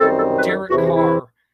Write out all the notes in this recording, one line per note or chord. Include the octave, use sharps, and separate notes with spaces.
F#2 D#3 G3 C4 A4
A4
B4
A4
E2 C3 E3 F#4
E4
F#4
E4